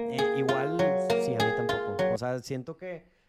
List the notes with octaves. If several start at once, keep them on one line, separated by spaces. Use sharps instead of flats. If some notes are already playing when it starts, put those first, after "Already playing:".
Already playing: A#3
G#4
F4
F#3
A#3
G#4
F4
F#3